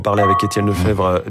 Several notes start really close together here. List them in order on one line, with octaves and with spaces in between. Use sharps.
D#6 F5 C#6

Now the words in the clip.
parler avec Étienne Lefebvre mmh.